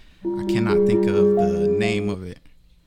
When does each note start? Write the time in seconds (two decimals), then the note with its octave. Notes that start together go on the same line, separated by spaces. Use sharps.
0.25 G3 F4
0.47 F4
0.69 G#4
0.92 F4
1.15 G#4
1.37 F5
1.60 G#4
1.82 F5